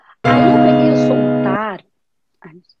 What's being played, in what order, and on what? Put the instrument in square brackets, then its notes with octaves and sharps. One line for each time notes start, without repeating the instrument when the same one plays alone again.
[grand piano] C#3 G#3 B3 D#4 F5